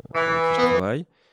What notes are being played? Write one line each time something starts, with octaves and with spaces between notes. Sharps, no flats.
E3
B3